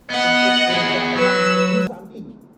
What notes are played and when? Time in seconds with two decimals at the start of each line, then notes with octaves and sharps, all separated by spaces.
0.10 B3 D#5 F#5
0.70 B3 G#4
1.15 F#3 B4 E6